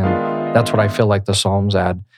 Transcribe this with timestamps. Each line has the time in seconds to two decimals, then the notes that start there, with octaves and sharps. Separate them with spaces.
0.03 D#3 G#3 B3 D4 F4 F5
0.25 E5
0.47 D#5
0.68 E5